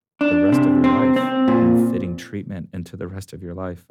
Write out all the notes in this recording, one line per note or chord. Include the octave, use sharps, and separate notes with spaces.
D4
C3
C4
C4
A#2